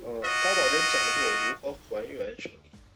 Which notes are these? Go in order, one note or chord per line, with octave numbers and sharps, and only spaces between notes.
F4 F#4 D#5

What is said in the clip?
呃，高保真讲的是我如何还原声音，